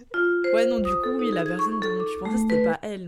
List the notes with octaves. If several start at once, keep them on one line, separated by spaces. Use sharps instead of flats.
F4
C5
D#6
A4
D#4
G#4
G#6
C#6
A4
D6
A3
B4